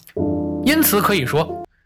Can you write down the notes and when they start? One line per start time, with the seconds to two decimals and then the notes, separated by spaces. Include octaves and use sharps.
0.17 F2 E3 G3 D4 F4
1.49 F4